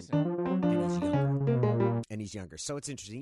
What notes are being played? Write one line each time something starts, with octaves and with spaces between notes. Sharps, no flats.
D#3 D4
F3
F3
C4
F#3
F3 D4
D4
C#3 C#4
C#3
C3 A#3
B2
A#2 G#3
G3